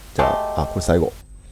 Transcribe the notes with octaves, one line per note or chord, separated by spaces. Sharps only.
F#3 G#3 A3 G4